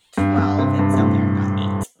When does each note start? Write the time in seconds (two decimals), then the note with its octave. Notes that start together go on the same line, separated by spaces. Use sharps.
0.18 G2
0.38 G2
0.58 C3
0.79 G2
0.93 C3
0.98 A2